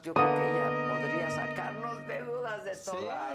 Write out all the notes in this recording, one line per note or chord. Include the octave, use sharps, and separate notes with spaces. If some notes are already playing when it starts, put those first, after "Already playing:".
D3 A#3 B3 A#4 D#5 D#6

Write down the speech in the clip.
yo creo que ella podría sacarnos de dudas de toda